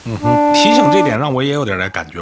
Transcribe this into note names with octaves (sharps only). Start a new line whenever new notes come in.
D4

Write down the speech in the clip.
嗯哼，提醒这点让我也有点点感觉。